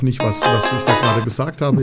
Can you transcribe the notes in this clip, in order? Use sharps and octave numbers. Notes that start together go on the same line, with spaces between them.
D#4
G#4 A4 C5 D#5
C4 G#4
D4 D#4 G#4 B4 A#5
E3 A4 C5